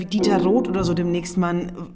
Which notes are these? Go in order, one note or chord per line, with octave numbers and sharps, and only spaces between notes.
F#3 A3 B3 C#4 F4 F#4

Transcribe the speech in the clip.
wie Dieter Roth oder so demnächst mal